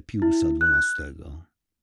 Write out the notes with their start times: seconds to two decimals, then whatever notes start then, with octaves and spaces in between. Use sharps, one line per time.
0.22 E4
0.61 F#6